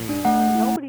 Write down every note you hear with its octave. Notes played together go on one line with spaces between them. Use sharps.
D4
A3 F#5
A3
E4